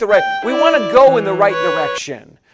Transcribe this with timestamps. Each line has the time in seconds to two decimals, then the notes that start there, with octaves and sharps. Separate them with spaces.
0.10 G5
0.46 E4 D5
1.06 E3
1.48 B4 C#5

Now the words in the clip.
the right, we want to go in the right direction.